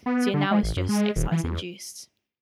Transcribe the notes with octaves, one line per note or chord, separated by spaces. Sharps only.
B3
D3
G#3
A1
F#2
G#3
D#1
E3
E2